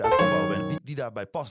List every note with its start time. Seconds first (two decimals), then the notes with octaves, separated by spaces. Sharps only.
0.04 A4
0.12 C5
0.19 F#2 D#3 C#5